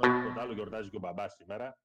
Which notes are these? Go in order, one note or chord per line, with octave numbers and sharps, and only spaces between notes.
B2